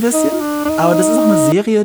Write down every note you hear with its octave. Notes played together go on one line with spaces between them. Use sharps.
D#4
D4
D4
D#4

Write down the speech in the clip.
bisschen. Aber das ist auch eine Serie,